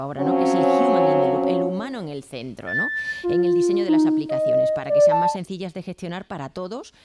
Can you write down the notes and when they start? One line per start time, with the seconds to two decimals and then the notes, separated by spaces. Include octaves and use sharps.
0.18 F3 F#3 C4 C#4
2.67 A6
3.23 F4
3.88 D#4
4.29 D#5
4.89 D5
5.11 A5